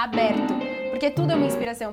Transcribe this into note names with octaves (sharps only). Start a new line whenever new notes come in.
A3 A#3 D#4 F4 F#4 A4
G#3 B3 C4 D4 D#4
C5
D3
F#3 G#3 B3 G4 A#4 C#5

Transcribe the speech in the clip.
tá aberto, porque tudo é uma inspiração.